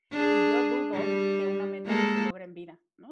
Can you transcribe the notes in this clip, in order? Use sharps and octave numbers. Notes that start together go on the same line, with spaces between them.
D4 G#4
G3
G#3 A#3 A4